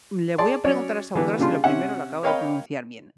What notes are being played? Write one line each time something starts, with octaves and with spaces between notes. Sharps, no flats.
G#4 D5 A5 C6
F#3 C#4 C#5 D5
D3 E3 G3 B3 D4 E4
C#3 G3 D4 F4 C6
C3 C#4 E5 F#5
A#4 C#5 D#5 F5 G5 B5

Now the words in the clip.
Le voy a preguntar a esa autora si lo primero lo acabo de pronunciar bien.